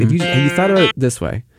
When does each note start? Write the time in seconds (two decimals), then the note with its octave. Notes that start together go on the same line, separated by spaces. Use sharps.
0.20 F3
0.76 A3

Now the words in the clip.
have you have you thought about it this way?